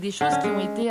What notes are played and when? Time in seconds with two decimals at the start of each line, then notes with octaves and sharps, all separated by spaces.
0.21 D3
0.32 C#4
0.44 G#3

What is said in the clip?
des choses qui ont été